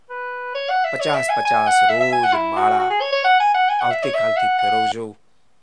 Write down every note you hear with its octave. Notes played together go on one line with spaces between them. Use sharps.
B4
C#5
F#5
E5
C#5
E5
G#5
G#5
F#5
E5
E5
G#5
F#5
E4
F#4
F#4
G#4
C#5
C#5
F#5
G#5
F#5
G#5
F#5
E5
C#5
E5
F#5
F#5